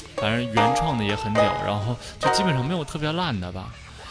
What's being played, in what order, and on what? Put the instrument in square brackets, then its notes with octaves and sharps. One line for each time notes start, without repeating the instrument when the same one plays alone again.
[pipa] C#5
A#3 D4 G#4
A4
G#3 B4 D#5 G#5
F#4 A#4 C5 D#5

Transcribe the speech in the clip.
反正原创的也很屌，然后就基本上没有特别烂的吧。